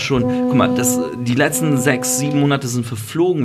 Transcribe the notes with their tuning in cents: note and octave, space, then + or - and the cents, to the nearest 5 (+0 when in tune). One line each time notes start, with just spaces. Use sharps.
B3 +20
B3 +40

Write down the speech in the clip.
schon, guck mal, das, die letzten sechs, sieben Monate sind verflogen,